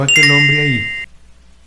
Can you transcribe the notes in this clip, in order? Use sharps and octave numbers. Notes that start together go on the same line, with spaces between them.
F7
C7
A#6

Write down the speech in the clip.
aquel hombre ahí?